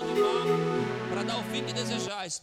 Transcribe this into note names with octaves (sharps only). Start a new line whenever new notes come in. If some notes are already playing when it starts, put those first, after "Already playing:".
Already playing: E3 B3 F#4 A4
G#4
G#4
B2 F#3 A3